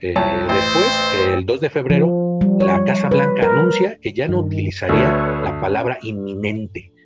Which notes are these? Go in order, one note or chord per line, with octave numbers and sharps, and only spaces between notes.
C2 C#5 A5
A1 C5
F3
G3
C#5
B4
A#4
G2 D#3
D2 A3 A4 B4 C#5
C#4